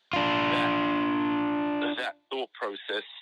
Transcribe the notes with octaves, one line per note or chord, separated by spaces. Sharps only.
D4 F4